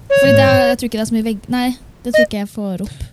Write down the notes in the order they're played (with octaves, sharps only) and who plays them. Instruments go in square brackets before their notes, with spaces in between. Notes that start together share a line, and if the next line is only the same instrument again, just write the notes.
[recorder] C#5
D#5